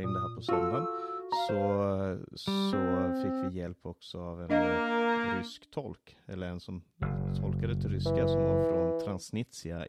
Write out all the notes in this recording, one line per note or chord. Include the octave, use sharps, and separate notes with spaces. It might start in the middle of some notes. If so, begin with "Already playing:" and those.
A#2 D#6
F4 F#4 A4 E6
F5 A#5
C5
G3
C4
A#3 D4 D#5 F5
F#1
E3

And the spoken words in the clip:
in det här på söndagen, så, så fick vi hjälp också av en eh, rysk tolk, eller en som tolkade till ryska som var från Transnistria